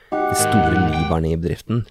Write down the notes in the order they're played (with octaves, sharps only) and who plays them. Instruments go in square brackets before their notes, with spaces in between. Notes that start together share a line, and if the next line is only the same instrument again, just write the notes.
[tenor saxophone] D#4 [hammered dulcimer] G4 [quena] F#5
[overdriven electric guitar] G#2 [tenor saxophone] D#3
[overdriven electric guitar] G5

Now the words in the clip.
de store liverne i bedriften.